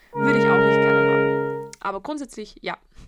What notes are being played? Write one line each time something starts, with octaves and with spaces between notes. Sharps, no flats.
C#3 G#3 A#4